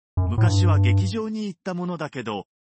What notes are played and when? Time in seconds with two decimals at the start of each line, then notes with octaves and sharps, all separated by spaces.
0.17 F#2
0.38 A2
0.47 G2